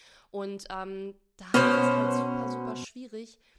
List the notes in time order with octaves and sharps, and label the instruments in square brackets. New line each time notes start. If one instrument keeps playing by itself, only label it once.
[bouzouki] B2 C#4 C5 [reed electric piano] B3 F6